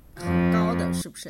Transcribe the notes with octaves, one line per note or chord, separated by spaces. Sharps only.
F2 F3